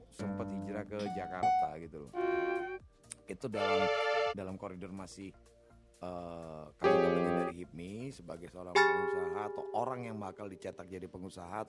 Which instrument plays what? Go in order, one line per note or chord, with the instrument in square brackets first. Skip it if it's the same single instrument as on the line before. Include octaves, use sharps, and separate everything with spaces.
[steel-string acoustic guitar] G2
F#5
F#5
[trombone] F4 [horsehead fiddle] F#4 G5
[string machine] A4 D5 F5
[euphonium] F2 [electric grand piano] G4 G#4 C#5
[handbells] G4 G#4 G#5 B5 F6 A6